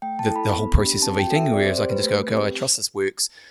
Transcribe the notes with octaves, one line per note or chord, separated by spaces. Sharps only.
A3 G5
A5
E4 A4
B5
B3
D4 G4
C4 A5
G5
F#4 A4
E5
C4 D5
C5
G4 C5
B4
A3
C4 G4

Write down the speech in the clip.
the the whole process of eating. Whereas I can just go, okay, I trust this works,